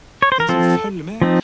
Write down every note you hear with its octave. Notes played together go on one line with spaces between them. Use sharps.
C#5
C5
A#4
F3 C4 F4 A4
F3 C4 D#4